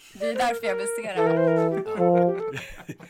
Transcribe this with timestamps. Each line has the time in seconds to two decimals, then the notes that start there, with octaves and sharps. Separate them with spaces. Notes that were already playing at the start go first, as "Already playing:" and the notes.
0.20 D5
0.34 C5
0.48 A#4
0.62 A#4
1.16 E3 A4
1.27 A#4
1.37 C5
1.47 A#4
1.57 A4
1.71 G4
1.85 A4
1.98 F3 A4
2.12 A#4
2.27 G4
2.40 A4